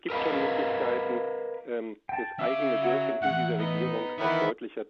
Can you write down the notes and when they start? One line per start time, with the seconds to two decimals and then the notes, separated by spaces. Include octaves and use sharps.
0.10 A#4 B4 D#5 F5
2.09 G5 A5
2.39 C#4 E5 F5 D6
2.81 F#3
3.21 A2 E3 F#5
3.58 B3 D#4
4.18 D#3 E3 B3 B4 E5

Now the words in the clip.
gibt schon Möglichkeiten, ähm, das eigene Wirken in dieser Regierung auch deutlicher